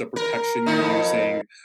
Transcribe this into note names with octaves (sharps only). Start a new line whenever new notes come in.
A#4
D#3 D#4
F2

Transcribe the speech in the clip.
of protection you're using?